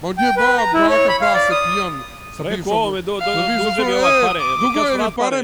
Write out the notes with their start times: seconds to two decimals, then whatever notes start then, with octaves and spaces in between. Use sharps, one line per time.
0.18 G5
0.37 B4
0.58 A#5
0.74 E4
0.90 C#5
1.09 B5
1.21 F5
1.35 D5
1.51 D#6
3.20 F5
4.04 D#6
4.40 D6